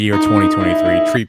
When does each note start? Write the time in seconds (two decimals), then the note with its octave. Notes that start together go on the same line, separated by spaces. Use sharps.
0.13 D#4
0.36 D#4
0.60 E4
0.85 E4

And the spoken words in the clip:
year 2023 treat